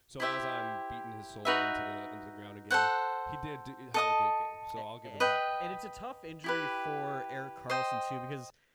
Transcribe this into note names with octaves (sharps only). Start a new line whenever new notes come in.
E4 G4 C5 E5
D#4 F#4 B4 E5
A4 C5 F#5
A4 D#5 A5 D#6
B4 D#5 G5
E4 G4 B4
C5 D#5 G5